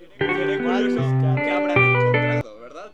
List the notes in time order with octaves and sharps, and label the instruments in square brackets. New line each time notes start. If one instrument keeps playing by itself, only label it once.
[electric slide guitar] D3 G4
F#4
G4
B3
C3
D4
B2 G4
B4
D4 A4